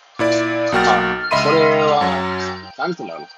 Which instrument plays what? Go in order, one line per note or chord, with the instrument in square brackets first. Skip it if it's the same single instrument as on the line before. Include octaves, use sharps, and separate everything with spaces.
[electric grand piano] A#2 E4 D5
B1 A#3 F#4 G5 F6 A6
C#2 D#5 E5 B5 C6 D#7
F#2 F#3